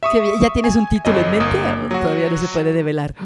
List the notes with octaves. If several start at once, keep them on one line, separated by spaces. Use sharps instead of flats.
E5 C#6 D#6
G#5
G1 F2 F#3 D#5
G1 A#3 D#6
F#3 F#4